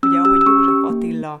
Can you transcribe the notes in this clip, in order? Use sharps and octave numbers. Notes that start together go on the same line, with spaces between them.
C#4 E6
G4 E6
E6
C#4 C#6
G4
A#3